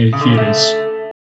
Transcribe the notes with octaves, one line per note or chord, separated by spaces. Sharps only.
C#3
D3
C#4
A3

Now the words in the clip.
here is